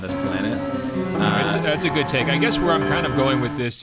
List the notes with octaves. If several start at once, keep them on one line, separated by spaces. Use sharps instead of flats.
C#2 C#4
C3 D4
C3 D4
C#2 C#4
C3 C4
C3
F#3
C3
F#3
E3 G3
D#2
E3
G#3
D#2 F#3
D#2
D#2 F3
E3
D3
D2
G3
D2
D2
D3
D2